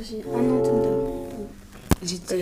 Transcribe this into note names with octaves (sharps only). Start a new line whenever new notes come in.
C3 C#4 F4 A4